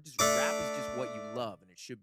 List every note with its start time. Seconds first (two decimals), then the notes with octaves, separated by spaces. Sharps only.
0.19 A3 D4 D6